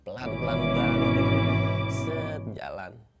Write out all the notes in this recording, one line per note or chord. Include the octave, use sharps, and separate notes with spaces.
G#1 B2 E3 C#4 E4 D6